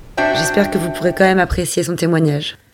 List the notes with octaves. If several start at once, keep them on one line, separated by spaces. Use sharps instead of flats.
D4 F#4 C5 E5 G5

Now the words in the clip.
J'espère que vous pourrez quand même apprécier son témoignage.